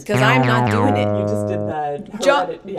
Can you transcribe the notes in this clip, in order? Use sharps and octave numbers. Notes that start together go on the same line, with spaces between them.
B2
C3
B2
G#2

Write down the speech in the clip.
Because I'm not doing it. You just did the John, yeah.